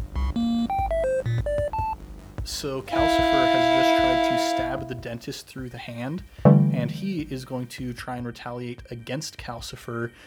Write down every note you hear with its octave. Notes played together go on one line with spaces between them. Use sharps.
C2
A#3
G5
E5
C5
A#2
D5
A5
E4 F5
D3 E3 G3 A3